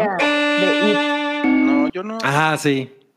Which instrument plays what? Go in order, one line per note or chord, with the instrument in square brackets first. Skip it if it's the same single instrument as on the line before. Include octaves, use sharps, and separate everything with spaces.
[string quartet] D4
[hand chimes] C4 D#4 C#7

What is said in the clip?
chica de It. No, yo no, Ajá, sí.